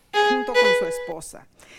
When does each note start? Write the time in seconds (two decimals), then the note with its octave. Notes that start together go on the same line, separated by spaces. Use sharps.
0.14 G#4
0.55 B4